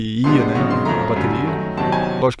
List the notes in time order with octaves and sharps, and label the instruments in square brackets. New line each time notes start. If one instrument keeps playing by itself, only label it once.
[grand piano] C3 F3 G#3 B3 D4 C6
E2 C#3 F#3 B3 D#4 C#6
C6
F2 C#3 F#3 A3 A#5
F#2 D3 G3
D#3 F#3 A3
E2 C3 D#3 F#3 A5
G#5